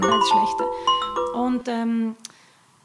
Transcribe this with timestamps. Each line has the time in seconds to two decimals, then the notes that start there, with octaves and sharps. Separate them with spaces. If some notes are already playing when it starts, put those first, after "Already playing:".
0.02 E4 G4 C5 D6
0.12 C6
0.21 B5
0.31 A5
0.59 F4 B4
0.87 C6
1.02 E6
1.16 F4 B4 D6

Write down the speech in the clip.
nicht das Schlechte. Und ähm,